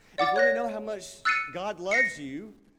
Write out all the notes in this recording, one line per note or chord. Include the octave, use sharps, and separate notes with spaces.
D5 F#5 D6 A6
C#5 F#6 A#6
E6 F#6 A6 C7 C#7 D#7
A#6 C7 C#7